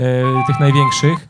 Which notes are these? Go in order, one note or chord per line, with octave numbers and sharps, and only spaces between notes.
C#6
G5
E6
E6
C6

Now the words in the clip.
tych największych.